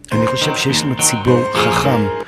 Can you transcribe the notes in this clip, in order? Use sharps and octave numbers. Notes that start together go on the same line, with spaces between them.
D#2 C5
D#3 F#3
D#2
D#3 F#3
G#2 C5
F3 A#3 C#4 F4 G#4
G#2 A#4